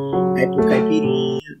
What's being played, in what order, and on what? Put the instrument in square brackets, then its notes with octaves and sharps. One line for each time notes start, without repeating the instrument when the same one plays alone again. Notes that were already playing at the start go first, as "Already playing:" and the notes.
Already playing: [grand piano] C#3
F#3
A3
C3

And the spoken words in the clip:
Aí, pô, caipirinha.